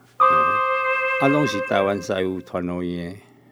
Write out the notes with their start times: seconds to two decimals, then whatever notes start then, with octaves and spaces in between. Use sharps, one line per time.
0.20 C5 C6 D6 D#6